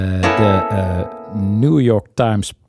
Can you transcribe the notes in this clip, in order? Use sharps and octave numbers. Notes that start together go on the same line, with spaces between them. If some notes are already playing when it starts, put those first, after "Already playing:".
A#3 B3 C#4 E4 A4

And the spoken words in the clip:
de New York Times